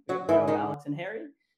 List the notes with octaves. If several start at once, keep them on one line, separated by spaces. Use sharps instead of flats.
F#3 F#4
G#2 D#3 E3 E4
D#3 D#4